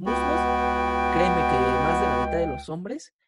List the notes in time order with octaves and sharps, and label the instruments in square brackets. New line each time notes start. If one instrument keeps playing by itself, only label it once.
[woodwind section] C#2 G5 [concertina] B3 F#4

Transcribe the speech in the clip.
muslos, créeme que más de la mitad de los hombres